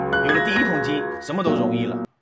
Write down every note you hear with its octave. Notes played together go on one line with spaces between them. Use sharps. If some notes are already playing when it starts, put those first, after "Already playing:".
Already playing: C#2 C#3 F#3
F#6
G#6
A#6
A#6
B1 A#2 F#3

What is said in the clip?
有了第一桶金，什么都容易了。